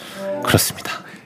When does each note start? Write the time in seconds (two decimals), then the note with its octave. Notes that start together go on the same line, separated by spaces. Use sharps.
0.10 G3
0.28 B2 D4